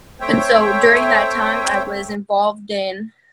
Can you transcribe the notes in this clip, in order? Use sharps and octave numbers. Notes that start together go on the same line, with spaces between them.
A3 C4 C5 C#5 E5 G5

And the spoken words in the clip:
And so during that time, I was involved in